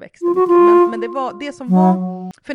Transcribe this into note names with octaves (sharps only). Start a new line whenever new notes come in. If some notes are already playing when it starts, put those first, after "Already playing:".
F4
F#4
F4
F#3